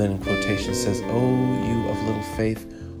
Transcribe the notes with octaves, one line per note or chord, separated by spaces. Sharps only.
G2 D5
B2 A#4
G2 D4
G2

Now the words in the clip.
then in quotation says, Oh, you of little faith,